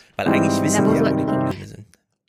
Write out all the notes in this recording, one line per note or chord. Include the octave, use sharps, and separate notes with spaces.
G#2 E3 G3 C4
C3 D#3 G3 C4
C3 D#3 G3 C4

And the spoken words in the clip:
Weil eigentlich wissen Na, wo die ja, wo die Probleme sind.